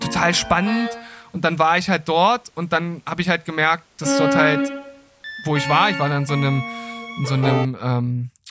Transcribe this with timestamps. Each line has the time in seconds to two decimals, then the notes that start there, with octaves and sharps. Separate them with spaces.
0.01 A#3 C#4 F4 C#5 A#5
0.31 A3 B4 G5
0.67 A#3 C#6 E6
4.04 C#4
5.24 A6
5.56 C#4 A5 F6 C#7
6.29 A#3 C#6
7.24 A4 B4 D5
7.43 C#3 G4 A4 D#5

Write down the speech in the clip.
total spannend und dann war ich halt dort und dann habe ich halt gemerkt, dass dort halt, wo ich war, ich war dann in so einem, in so einem ähm,